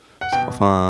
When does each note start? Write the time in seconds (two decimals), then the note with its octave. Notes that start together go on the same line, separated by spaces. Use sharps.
0.21 F#5
0.32 B2 G5